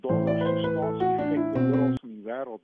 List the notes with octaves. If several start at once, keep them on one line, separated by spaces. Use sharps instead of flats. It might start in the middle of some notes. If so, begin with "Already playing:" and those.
A2 E3 C5
D5
B4
C5
B4
A4
F#4
D4
E4
B2 C4
C4